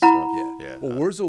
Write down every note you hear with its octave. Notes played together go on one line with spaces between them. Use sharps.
E4 F#5 A#5 B5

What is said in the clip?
stuff. Yeah, Yeah. Well, Uh, Wurzel